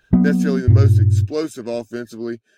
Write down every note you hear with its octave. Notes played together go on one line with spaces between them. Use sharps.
F#3 A#3 B3
G2 A#2